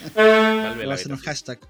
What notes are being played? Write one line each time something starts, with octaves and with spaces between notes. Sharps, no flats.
A3